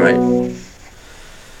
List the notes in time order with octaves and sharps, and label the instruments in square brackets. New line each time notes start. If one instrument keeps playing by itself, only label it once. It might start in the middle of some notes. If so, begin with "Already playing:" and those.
Already playing: [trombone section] B2 F#3 B3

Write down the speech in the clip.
mee.